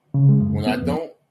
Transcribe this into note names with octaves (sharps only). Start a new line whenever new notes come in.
C#3
G#3
F#2
B3
F2